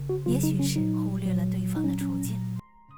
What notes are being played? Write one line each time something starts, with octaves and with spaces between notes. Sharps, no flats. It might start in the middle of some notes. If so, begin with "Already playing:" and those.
Already playing: C#3
F#4
C#3 F#3 F4
D#4
C#4
A#2 F#3 D#4
A#2 F#3
A#2 F#3 D#4
C#4
C#4
A#2 F#3